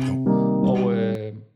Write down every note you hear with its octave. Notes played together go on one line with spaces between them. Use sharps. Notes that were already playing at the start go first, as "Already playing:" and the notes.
Already playing: C3
D#3 G3 A#3 D#4
G3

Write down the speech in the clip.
Jo. Og, øh,